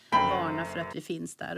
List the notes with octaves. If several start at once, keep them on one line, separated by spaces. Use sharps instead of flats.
F#1 F#2 D3 G5 B5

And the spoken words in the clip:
varna för att vi finns där.